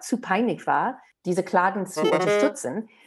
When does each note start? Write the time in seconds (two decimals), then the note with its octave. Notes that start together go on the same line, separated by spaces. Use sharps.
1.97 D#3
2.04 A4
2.11 D#3
2.19 F#3
2.26 G#3